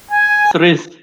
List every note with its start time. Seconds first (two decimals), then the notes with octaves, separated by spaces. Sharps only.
0.11 G#5